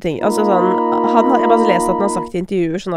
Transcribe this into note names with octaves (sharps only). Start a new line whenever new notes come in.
A#3 D#4 F4 A#5 B5